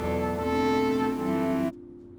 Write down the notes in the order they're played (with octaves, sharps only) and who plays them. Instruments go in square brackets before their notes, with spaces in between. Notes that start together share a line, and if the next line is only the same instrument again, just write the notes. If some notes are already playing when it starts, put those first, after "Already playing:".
Already playing: [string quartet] E2 B2 F#3 B3 D4 [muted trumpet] A4
[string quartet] B2 A3 C4 [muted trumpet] A4
[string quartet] F#2 E3 G3 C4 E4 [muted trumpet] A4